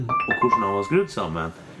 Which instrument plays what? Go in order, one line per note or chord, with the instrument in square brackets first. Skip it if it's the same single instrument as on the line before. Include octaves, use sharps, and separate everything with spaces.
[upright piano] D6
E7
A6
C6
C6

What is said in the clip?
og hvordan han var skrudd sammen.